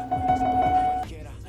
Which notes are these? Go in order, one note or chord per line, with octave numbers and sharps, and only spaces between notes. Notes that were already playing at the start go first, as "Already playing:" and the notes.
Already playing: F#5
F#5
F#5
F#5
F#5